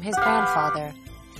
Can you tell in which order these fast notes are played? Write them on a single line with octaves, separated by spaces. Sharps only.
F#5 G4 F5 B4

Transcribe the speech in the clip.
his grandfather.